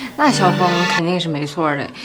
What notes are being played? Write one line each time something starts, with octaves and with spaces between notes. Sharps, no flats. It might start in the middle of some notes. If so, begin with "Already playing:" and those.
D3 G3 A#4 A5 F#6 A6
A5 C#6 D#6 F6 A6 B6